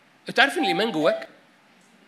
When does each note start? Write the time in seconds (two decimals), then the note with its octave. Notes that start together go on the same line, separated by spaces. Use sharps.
0.58 G5
1.01 E5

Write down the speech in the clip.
أنت عارف إن الإيمان جواك؟